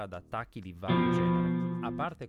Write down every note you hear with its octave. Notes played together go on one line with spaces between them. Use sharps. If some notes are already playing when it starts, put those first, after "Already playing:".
B2 F3